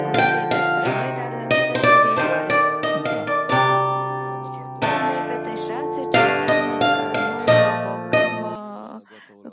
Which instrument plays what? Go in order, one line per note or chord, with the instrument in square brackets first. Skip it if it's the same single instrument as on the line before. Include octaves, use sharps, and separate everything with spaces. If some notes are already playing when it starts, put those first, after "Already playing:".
Already playing: [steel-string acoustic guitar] D#2 D3 F3
F5
G5
F5
D2 C3 D#3
D#5
C5
D5
D#2 D#3 A3 C5
D5
D#5
F5
D5
D2 C3 G3 D5
F2 D3 F3 A3
G2 D3 A3 F5
D#5
F5
F5
A#2 F3 A3 D#5
D#5